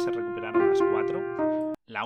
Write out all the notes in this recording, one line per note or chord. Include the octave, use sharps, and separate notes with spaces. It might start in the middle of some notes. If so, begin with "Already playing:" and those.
Already playing: F4
F4
G4
F4
D#4